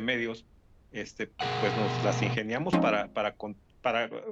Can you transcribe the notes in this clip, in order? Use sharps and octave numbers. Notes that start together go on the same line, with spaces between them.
B2 G#4 A#4 F#5
F3 G#3 C4 C#4 D#4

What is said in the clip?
medios, este, pues nos las ingeniamos para, para, para,